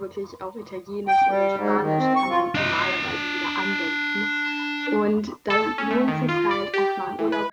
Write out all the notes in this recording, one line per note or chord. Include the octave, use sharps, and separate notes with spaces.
G5
G3
G#2
D#3
C4
C#6
F4
D4 D#5
A4
C#4
A3
D#3
F4
D5
G4
E3
B4